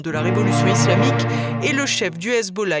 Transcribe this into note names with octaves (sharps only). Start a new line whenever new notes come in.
A#2 D3 A#3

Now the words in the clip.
de la révolution islamique et le chef du Hezbollah